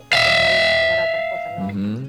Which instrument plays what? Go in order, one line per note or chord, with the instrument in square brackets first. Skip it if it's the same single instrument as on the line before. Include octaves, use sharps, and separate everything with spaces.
[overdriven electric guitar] E5 F5